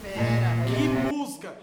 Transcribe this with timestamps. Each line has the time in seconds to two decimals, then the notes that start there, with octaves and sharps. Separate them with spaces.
0.16 A#2
0.61 C3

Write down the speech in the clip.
fera. que música!